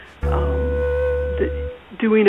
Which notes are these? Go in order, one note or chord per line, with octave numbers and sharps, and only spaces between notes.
D2 B4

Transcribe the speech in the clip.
um, the, doing